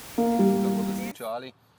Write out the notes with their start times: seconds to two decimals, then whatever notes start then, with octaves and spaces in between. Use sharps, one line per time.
0.18 A#3
0.39 G3